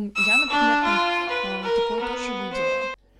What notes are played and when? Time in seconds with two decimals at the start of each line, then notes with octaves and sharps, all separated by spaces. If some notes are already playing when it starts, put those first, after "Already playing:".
0.16 E6
0.50 D4
0.83 F4
1.29 B4
1.63 A#4
2.00 B3
2.52 C5